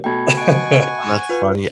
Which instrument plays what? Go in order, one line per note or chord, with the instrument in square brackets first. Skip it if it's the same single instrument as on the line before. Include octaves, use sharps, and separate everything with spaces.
[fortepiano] B2 A3 [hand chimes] G5 G#6
[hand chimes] D#5 D7 [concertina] F#5 G#5 C#6
[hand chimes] F4 B4